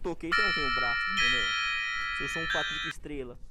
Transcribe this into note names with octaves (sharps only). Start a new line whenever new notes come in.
D6 E6 F6 A6 A#6 D7
G#6 A#6 B6 D#7 G7
A6
G6 G#6 G7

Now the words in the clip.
toquei se eu não tenho braço, entendeu? Se eu sou um Patrick Estrela,